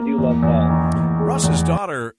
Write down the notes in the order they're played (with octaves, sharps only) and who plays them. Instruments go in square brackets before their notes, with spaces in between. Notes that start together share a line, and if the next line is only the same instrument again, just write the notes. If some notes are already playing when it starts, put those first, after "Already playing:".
Already playing: [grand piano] A#3
E2
E2
D#3
E2
G#3
E2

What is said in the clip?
do love fall. Russ's daughter,